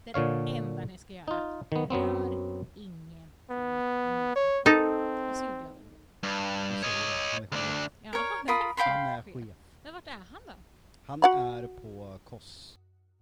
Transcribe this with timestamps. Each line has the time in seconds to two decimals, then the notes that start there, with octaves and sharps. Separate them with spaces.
0.14 A#2 D3 C#5 F5
1.28 D#4 F4
1.72 D#3 B3
1.90 F#2 F#3 B3 C4
3.50 B3
4.36 C#5
4.66 C4 D#4 A4
6.23 G2
6.83 C#5 D#5
7.52 D2 D4
8.13 A#4 C#5
8.48 F4 A#4 B5 D#6
8.77 F5 G5 B5 C6
11.22 F#4 F#5 B5